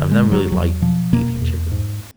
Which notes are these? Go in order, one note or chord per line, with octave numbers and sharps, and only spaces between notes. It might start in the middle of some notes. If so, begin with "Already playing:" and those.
Already playing: D3
G#3
G2
F#3
E2 F#3
B2 F3
B2 A#3
E2
G#2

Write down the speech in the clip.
I've never really liked eating chicken.